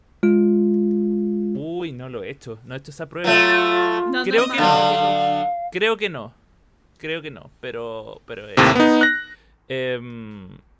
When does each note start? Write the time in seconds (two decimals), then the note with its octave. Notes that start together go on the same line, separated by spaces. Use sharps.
0.23 G#3 F4
3.24 F#3 A3 F4
4.38 D#5
4.58 D3 F#3 F5
8.57 D#2 A2 C3
8.75 B3 D#4
9.01 F#6 A#6